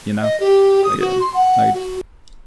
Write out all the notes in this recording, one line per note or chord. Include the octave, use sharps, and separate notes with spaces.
D#5
G4
D#6
F#4
C6
F#5
F#4